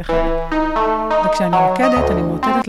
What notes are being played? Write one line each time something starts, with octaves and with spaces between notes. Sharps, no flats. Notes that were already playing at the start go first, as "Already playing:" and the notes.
E3
D#4
A3
D#4
F#3
D#5
D2
C4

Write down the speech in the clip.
אחרת. וכשאני רוקדת, אני מאותתת